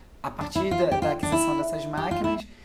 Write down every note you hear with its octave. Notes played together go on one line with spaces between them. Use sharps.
D4
E4
F4
G4
F4
D4
E4
G4
F4
E4